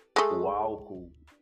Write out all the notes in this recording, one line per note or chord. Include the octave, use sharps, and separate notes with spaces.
G#3 A3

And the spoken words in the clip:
o álcool